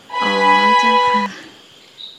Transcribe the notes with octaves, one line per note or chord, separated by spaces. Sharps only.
B4 G#5 B5